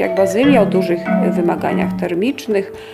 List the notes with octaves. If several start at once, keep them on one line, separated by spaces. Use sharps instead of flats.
E5
D5
C#5
D3 F#3 A3 B4
E5
F#3 A3 C#4 E5
F#3 C#4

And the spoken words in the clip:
jak bazylia, o dużych wymaganiach termicznych